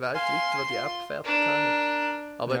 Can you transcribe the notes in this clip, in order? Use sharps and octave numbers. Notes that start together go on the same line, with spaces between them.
F5 G#5 C6
F4
D4 A#4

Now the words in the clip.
weltweit, wo die App fertig hat. Aber Ja.